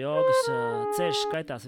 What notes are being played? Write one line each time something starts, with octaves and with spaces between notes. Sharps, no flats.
C5
A#4
G#4